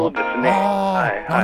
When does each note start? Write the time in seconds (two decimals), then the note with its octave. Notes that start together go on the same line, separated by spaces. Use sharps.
0.16 A#3 C4 D#4 F4
0.45 G4 A#4 B4 D#5
1.06 E3 B4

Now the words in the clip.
そうですね。はいはい。